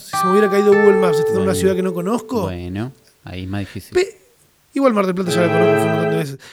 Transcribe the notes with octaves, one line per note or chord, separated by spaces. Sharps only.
G4
A4
A2 G#4 E5 G5